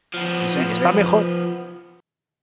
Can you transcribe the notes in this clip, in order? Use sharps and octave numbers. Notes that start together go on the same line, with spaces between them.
F3 B3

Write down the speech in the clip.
Sí, sí, Está mejor.